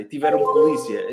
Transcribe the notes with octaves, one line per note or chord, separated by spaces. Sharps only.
G5
C5
A4
C6
A#4